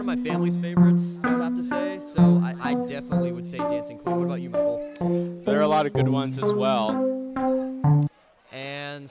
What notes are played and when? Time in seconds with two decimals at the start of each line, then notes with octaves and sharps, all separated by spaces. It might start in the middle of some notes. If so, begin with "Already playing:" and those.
Already playing: B3
0.30 F3
0.77 F3
1.24 B3
1.71 D4
2.18 F3
2.65 B3
3.12 F3
3.59 D4
4.07 F3
4.54 D4
5.01 F3
5.47 G#3
5.95 C3
6.42 G#3
6.89 C4
7.36 C4
7.84 D3